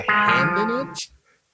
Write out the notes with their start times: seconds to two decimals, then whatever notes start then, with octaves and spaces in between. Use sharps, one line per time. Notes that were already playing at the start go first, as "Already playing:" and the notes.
Already playing: A4 B4
0.08 G#3
0.28 F3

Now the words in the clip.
hand in it,